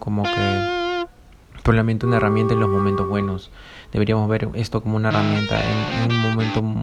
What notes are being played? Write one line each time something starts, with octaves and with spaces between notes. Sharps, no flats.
F4
G4 C#6
D#3 E5
A#4
D4 F#4
F3 C4
G4
G2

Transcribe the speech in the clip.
como que probablemente una herramienta en los momentos buenos. Deberíamos ver esto como una herramienta en, en un momento